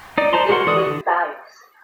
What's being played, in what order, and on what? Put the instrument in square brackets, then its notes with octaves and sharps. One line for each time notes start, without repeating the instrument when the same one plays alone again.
[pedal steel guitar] D#4 D5
C5 D5 A5 A#5 C6
G#3 F#4 A#4 F#5 C6
E3 F#4 A4 D5 D#6
D3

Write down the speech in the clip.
em termos mentais,